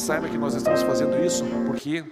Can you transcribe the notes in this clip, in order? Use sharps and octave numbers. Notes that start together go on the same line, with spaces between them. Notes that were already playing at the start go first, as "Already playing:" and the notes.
Already playing: D#2
C2
A#2
C2
D#5
A#2 C4 C5
A#2
F3
D#2
D#2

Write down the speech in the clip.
saiba que nós estamos fazendo isso porque